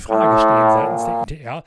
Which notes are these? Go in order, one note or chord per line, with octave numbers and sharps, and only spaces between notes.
A2
A#2